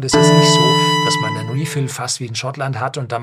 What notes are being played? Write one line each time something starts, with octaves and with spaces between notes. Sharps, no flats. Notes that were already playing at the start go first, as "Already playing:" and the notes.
D3 E3 D4 A4 B5